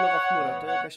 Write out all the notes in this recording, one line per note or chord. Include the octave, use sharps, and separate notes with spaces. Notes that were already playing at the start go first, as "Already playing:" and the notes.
Already playing: C#5 F#5
A2 E3 B3
C#5 F#5